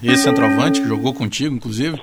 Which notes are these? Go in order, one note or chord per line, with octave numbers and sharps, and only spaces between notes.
C#4
A4
C#4